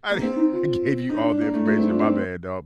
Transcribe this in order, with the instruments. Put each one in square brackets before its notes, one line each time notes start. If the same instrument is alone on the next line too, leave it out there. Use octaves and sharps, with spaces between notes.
[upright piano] A#3
[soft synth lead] A#3 [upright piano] C4
[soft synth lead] D#4
F4
[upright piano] D#4
D4
D4
A#3
A3
[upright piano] A3 [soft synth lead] F4
[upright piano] C4 [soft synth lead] D#4
[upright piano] D4 [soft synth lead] F4
[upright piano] C4 [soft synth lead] D#4